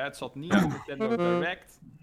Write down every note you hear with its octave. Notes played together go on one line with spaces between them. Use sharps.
A3
A#3
F3